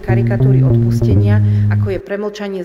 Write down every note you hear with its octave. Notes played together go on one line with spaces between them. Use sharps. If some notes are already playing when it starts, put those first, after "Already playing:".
A#2
C3
A#2
A#2
F#2
G#2